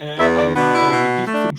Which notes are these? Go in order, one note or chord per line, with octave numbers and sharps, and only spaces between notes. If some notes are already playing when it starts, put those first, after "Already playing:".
E2 E5
D5
B2 B3 D4
E4
B2
A3 D4